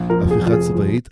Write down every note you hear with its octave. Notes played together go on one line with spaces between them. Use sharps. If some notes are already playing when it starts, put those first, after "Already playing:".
Already playing: A#1
F3 A#4
F1
G#4
F2 F4
G#4
F1
F3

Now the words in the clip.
הפיכה צבאית.